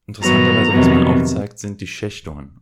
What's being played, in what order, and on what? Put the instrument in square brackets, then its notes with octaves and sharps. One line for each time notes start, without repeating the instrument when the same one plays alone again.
[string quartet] G2 D#3 F#3 B3 A#5
F2 C3 D#3 F#3 B3